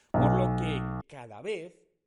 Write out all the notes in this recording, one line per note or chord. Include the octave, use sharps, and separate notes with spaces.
B1